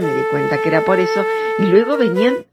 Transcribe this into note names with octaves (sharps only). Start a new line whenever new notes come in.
A4
B4
A#4
B4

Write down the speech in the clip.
me di cuenta que era por eso y luego venían